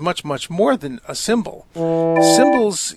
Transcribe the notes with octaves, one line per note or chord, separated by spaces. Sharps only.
E3
E4 D5 G5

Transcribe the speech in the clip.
much much more than a symbol. Symbols,